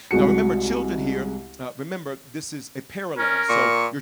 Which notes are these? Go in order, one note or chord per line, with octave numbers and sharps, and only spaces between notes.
C2 G#3 F#4 C#7
C#4 A#4
A#2 C#6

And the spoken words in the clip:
Now remember, children here uh, remember, this is a parallel. So your